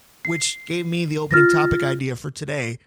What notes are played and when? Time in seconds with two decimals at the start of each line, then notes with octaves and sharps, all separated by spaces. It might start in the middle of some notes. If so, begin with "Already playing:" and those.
0.25 C7
1.31 F4 F6 A6 A#6